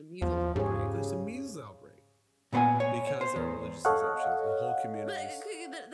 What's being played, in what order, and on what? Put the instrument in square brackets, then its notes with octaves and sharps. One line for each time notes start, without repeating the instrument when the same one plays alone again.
[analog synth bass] E2 [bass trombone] F3
[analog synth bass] G#2 [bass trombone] C#3 [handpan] G4 G#4 C#5
[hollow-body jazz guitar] A#2 B3 C5 F#5 G#5
C#5
C#5
C5
E2
[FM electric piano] A4 C#5 D#5 F5 F#5